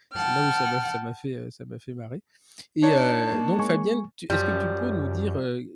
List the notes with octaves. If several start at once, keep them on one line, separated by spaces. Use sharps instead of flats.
F#5 G5 A5 F6
D4 D#4 C#5 A5
A#3
G#3 A#3 G#5 C#6
F#2 F3 G3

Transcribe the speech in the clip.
là où ça m'a fait, ça m'a fait marrer. Et donc, Fabienne, est-ce que tu peux nous dire